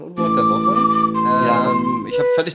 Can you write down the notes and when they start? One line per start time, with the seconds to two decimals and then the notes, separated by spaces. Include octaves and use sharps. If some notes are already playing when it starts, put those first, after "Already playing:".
0.18 A1 D6
1.14 C6
2.11 B4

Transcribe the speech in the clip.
Unwort der Woche. Ähm, ja. Ich habe völlig